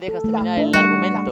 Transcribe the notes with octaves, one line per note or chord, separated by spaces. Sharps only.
A4
A3
A3
D4
G3 F#4